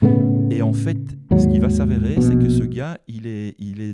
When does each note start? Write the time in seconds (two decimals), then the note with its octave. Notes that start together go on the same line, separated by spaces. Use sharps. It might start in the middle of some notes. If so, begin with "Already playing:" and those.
0.02 A2 C#3 A3 B3
1.31 D#2 G#2 F#3
2.16 A#1 B2